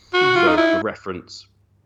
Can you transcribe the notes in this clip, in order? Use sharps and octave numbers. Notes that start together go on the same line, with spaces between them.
F#4
F4
D#4
E4